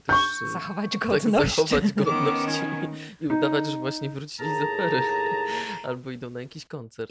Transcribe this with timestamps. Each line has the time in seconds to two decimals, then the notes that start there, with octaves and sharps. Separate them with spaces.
0.09 C#6 G6
2.06 D#3 B3 C#4 D6
2.48 G#5
3.30 D#4
4.39 D#2 A2 G#4 A5 A#5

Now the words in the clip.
też e, zachować godność. Tak, zachować godność i, i, udawać, że właśnie wrócili z opery albo idą na jakiś koncert.